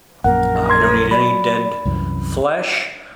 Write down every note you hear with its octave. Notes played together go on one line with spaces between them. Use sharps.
A#1 F#2 A#3 A#4 F#5
C6 G#6
F#3 D5 B5
C2 F#2 E3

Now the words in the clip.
I don't eat any dead flesh